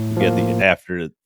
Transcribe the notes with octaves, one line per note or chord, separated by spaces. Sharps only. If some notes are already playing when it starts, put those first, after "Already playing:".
Already playing: A2
F3 A#3